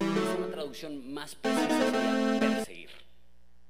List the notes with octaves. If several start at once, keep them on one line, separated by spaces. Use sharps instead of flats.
E3 G3
F#3 A3
A3 C4
B3 D#4
B3 D#4
A3 C4
A3 C4
A3 C4